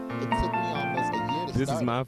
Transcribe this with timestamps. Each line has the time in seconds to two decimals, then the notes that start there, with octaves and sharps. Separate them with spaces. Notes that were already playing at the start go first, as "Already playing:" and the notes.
Already playing: A3 C4 F4
0.10 A#2
0.31 A3 A#5
0.54 F4 A5
0.75 F3 G5
0.97 D4 A5
1.13 F4 A#5
1.29 A#5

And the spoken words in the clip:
It took me almost a year to This start. This is my it.